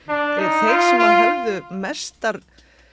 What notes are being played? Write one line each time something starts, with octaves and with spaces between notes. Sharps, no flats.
D4
D#4
F4
F4